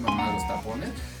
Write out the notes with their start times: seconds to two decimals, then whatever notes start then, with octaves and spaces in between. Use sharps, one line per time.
0.08 A#3 C#4 G#5 C6
0.18 F#5 A#5
0.29 F3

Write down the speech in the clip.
mamadas, los tapones?